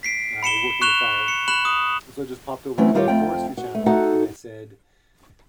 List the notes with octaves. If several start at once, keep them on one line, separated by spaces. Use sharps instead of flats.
B6 C7 D7
B5 C#7 E7 G7
C#6 F#6 E7 F7 G7
C#7
B5 F#6 E7 F#7
D#6
E3 F#3 A3 C4 C#4 E4
D#3 G3 F4 G4 C5 C#5
F2 A3 C4 F4 G5
F#4
A3
D#4 F#4 A4 F#5